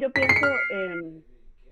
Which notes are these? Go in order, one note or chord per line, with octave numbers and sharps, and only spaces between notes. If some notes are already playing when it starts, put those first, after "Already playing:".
B6
C#7
C7
C#7
F6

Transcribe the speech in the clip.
yo pienso en,